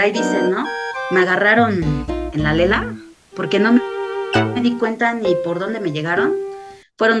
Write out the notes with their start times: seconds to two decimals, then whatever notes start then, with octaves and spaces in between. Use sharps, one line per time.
0.15 F#3 B3 D4 D#4 A#4 G6
0.64 A#4 G5 G#6
0.94 C5 G5 D6
1.58 G#2
1.82 A#1 D3 B3
2.08 A#1 C4 D#4 F4
2.39 B1 A2
3.37 G4 A#4
4.33 A2 F#5 E7
5.25 C5
6.16 G4